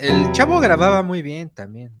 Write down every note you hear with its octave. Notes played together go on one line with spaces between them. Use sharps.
E2 C3 F#3 B4 F5